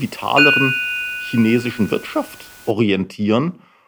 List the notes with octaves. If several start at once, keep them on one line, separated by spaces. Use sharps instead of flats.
F#6 D#7 F7